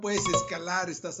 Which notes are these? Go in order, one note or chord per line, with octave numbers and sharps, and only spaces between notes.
C6
C#6
C#5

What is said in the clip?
puedes escalar, estás